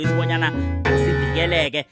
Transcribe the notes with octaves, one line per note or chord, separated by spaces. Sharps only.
B2 E3
E2 B3 C#4
F#1 D#2 C4 G#4 A6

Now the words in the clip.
esibonyana a, sivikeleke